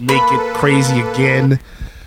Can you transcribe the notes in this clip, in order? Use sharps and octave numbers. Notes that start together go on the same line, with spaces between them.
A#3 A4 B4 B5